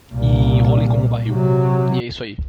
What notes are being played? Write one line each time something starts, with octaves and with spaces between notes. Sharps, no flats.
C2 A#2
C3 F#3